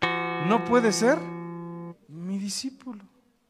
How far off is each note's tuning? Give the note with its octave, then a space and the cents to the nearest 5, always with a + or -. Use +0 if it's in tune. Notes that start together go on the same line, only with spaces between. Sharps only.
F3 -40 F#4 +0